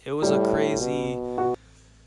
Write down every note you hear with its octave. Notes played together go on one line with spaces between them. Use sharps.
A2 G3
B2
F#4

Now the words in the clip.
It was a crazy